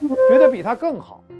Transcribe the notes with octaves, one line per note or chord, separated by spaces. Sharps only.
D4
C4
C5